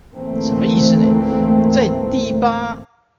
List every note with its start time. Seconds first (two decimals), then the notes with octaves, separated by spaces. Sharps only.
0.13 D2 G#2 E3 A3 A#3 C4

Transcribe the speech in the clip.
什么意思呢？在第八